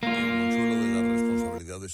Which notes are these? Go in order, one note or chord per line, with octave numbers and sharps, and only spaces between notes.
A#3 F4